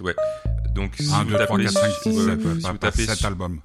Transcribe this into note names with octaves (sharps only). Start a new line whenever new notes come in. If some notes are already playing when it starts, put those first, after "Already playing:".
D#5
A1
D3
D5
G3
D5
A3
E3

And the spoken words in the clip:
Ouais. Donc si 1, vous 2, 3, tapez 4, 5, su- 6, ouais, 7. ouais, Ouais, si pas, vous pas tapez 7 su- albums.